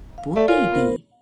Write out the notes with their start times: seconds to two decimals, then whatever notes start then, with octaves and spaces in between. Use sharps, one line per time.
0.18 F5
0.36 A3 A4 D5
0.48 F4 A#4 C#5 G#5
0.72 B3 A#4 C5